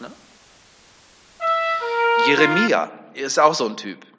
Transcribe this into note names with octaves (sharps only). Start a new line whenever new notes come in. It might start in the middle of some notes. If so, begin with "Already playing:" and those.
E5
A#4
F4